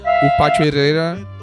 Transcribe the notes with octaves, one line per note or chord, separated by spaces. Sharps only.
E5 F5